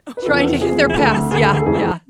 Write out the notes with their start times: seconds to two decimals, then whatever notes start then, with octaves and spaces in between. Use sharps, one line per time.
0.17 B4
0.26 E2 C3 F3 A4
0.61 E2 C3 F3 G#4
0.96 D2 D3 A3
1.31 D2 D3 A3 G#4
1.43 A4
1.54 G#4
1.62 A4
1.66 F2 E3 A3 G#4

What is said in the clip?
trying to get their pass. Yeah, yeah.